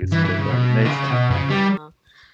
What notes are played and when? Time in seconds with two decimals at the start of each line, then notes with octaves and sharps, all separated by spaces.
0.02 F#2
0.11 G2 E3
0.25 E3
0.38 C#3
0.51 B2
0.85 D3
0.91 C#3
1.11 B2
1.30 F#2 C#3
1.49 G3